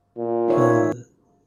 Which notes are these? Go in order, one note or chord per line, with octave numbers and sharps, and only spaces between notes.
A#2
D#4 C#5 E5